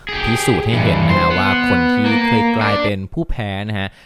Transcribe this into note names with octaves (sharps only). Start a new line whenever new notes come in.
G4 G#4
G2 E3
C5
B3
A#3
D4 D5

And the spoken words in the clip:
พิสูจน์ให้เห็นนะฮะว่าคนที่เคยกลายเป็นผู้แพ้นะฮะ